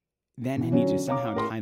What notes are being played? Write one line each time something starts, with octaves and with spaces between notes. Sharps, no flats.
B2 E3
D3 F#3 C#4
C#5 F5 A#5 D6
A2 A#4 C6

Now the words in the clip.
then need to somehow tie